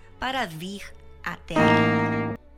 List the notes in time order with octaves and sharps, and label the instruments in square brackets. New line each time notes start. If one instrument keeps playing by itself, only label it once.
[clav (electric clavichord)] A1 D#4 [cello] A#3